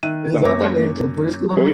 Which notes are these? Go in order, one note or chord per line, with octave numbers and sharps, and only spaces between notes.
D#3 E5 F#6 D#7
F#2 A#3 C#5 D6 A#6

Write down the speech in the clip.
Então, Exatamente, é por isso que o nome...